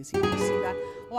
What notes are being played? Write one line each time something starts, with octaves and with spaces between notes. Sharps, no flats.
G4
G#4
D4
B4